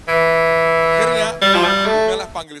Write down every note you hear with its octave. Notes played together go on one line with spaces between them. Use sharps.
E3
G3
F3
G3
A3